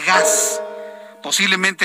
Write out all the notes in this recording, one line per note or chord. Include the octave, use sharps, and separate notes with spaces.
G#3 A3 A#4